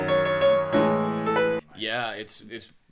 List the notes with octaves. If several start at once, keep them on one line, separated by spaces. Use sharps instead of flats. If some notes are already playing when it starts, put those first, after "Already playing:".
Already playing: F#2 D#3 F#3
C#5
C#5
C#5
A2 E3 G#3 C#5
A4
B4